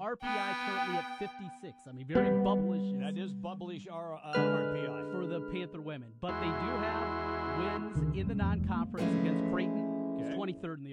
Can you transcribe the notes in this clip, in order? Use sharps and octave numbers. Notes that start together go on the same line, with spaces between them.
B3 G5
G3 B3
D3 G#3 B4 F6
E2 G#3 E4 F#4 C6
C#2 D#3 D4
G1 F#2
A#1 G3 C4 C#4
F2 A2 F3 A3
F1 D2 G3
G#3 A#3
E3 F3 G#3 A3 C#4 E4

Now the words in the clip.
RPI currently at 56. I mean, very bubblish. That is bubblish R, uh, RPI. For the Panther women. But they do have wins in the non conference against Creighton, who's 23rd in the